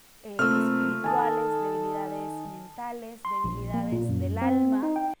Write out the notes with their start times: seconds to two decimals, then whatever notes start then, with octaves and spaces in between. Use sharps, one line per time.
0.39 C3 A3 A#3 C4 F4 E6 F6
1.04 D#3 A4 G#5 A5 D#6
3.25 C6
3.44 A#1
3.74 A#3
3.92 A#2
4.09 F#2
4.42 C4
4.83 D#4
4.96 G5